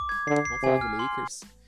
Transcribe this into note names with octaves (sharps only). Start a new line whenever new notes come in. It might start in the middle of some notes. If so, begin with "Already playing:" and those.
Already playing: D6
G#6
D3 C7
C7
C3 G#5
F6
C6